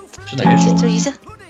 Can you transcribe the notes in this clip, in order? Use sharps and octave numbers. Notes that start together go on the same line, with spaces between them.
F3 A3 C#4 G#5